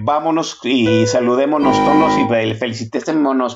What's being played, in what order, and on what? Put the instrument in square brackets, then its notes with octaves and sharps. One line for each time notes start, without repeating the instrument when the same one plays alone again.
[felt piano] B4
[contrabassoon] G#1 [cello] A#4 G5 [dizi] B5